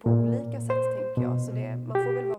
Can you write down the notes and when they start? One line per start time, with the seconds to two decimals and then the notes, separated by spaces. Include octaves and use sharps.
0.06 A#2
0.70 C5
1.17 B2
1.95 G4